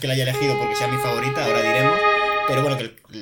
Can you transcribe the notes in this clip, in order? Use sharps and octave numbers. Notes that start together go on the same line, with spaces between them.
G#4
G#4 D#5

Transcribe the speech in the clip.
que la haya elegido porque sea mi favorita, ahora diremos, pero bueno, que